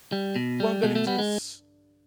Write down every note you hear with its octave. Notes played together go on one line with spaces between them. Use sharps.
G3
B2
G3
B2 G#3
A3
G3 B3
G#3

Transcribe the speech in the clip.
Quando ele diz: